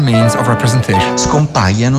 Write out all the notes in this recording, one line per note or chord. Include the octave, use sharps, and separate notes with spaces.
E5
C#3 G#3 D4 D5
B2 F#3 B3 A5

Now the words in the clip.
means of representation. scompaiano